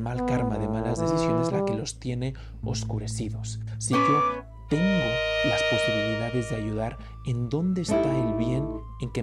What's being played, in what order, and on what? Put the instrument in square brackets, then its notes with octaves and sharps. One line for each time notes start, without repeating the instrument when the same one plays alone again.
[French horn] B3
A2
E3
G3
[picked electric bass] A2
[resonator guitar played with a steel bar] B3 C#4 B4 [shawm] D6
[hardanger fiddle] A#4 D#5
[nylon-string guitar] A3 D#4 E4 G4